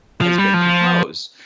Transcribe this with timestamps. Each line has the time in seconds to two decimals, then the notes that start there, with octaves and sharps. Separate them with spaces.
0.21 F3
0.38 G3
0.54 F3